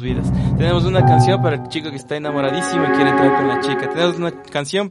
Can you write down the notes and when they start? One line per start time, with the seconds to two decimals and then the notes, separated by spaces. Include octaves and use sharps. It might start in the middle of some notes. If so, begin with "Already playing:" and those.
0.08 B1 F2 C#3
0.98 B2 G5
2.27 C#4 F#4 G#4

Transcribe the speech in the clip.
vidas. Tenemos una canción para el chico que está enamoradísimo y quiere entrar con la chica. Tenemos una canción